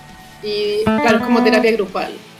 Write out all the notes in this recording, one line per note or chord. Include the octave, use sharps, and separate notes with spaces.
A3
D4
A#3
B3